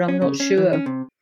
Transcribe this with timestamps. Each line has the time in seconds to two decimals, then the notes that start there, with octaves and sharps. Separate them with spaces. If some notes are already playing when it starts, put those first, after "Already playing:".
0.08 C#4
0.22 C#3
0.40 C#4
0.57 E3
0.73 C#4
0.86 C3